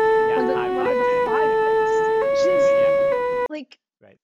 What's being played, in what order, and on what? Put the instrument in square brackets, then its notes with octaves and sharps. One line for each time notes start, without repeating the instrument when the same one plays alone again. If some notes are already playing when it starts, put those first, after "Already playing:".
Already playing: [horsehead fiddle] A4
F#4
B4
A4
C#5
B4